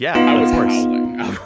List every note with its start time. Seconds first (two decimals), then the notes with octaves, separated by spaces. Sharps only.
0.15 B3 D#4 F4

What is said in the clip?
yeah I of was course howling. I